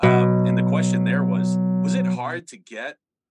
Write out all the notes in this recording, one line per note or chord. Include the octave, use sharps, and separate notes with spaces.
B2 F#3